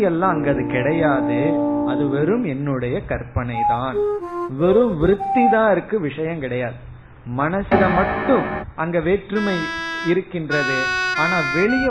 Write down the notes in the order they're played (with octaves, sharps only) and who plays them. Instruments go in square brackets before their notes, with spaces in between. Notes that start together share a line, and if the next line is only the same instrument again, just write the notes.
[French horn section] A#2 D4
[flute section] G#5
G#4
F4
C5
G4
G5
[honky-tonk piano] A1 D2 G#2
[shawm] E4
F#4
F4
F#5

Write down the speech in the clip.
எல்லாம் அங்க அது கிடையாது. அது வெறும் என்னுடைய கற்பனை தான் வெறும் விற்பி தான் இருக்கு விஷயம் கிடையாது. மனசுல மட்டும் அங்க வேற்றுமை இருக்கின்றது. ஆனா வெளிய